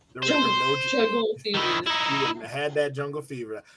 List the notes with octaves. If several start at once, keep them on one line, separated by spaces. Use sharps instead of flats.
C5
D#3 E4
D#4 E4